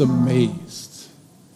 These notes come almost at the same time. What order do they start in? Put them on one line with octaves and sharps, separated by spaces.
A3 F3 E3 B3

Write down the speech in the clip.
amazed.